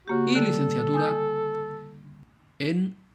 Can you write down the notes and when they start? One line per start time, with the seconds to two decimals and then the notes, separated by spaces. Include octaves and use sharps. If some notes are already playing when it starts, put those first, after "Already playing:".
0.08 C#3 A#3 F#4 G4
0.35 D3 G3 A4
0.94 G#5 D#6 G6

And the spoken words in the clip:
y licenciatura en